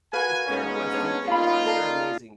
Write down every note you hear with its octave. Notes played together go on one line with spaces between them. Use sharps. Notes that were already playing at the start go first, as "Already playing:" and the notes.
F#4 A#4 B4 F5 G#5
G#2 B3 C#4
D4 C#5
A#3 D#4 F4 F5 B5
A4 D5 F5